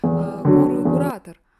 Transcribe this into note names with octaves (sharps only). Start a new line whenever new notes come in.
E2
D3 F#3
E2